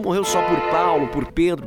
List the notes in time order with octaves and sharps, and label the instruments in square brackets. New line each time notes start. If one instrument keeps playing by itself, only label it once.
[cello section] F4 B4 D#5 [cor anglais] A4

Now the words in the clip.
morreu só por Paulo, por Pedro,